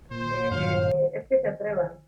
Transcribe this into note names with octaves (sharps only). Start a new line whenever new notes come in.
A#2 C5
G2 D#3 F#3 F5